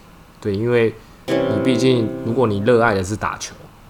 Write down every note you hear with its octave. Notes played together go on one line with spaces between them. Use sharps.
C3 E3 G3 C#4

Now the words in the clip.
对，因为你毕竟，如果你热爱的是打球，